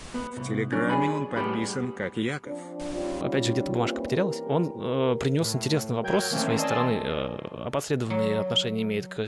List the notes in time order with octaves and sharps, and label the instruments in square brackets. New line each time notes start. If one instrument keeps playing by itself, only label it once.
[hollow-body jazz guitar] B3
C2 G#2
F#3 C#4 D4
G#4 A4 D5 G#5 B5
A2 G3 B3 G4 B5
[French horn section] F3 C4 D4
G3 C#4 D#4 F4
E3 G3 A#3 C4 C#4
E3 G4 A#4
[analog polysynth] A2
F#3 A#4 G5 G6 G#6
D#3 E3 A3 A#3 C4 C#4
D5 D#5 G#5 A5 C6 E6
[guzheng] F#3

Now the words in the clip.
В Телеграме он подписан как Яков. Опять же, где-то бумажка потерялась. Он э, принес интересный вопрос со своей стороны. Э, опосредованные отношения имеет к